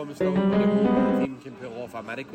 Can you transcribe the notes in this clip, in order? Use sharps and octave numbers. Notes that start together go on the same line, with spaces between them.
F#3
G3
G#3
B3
C4
B3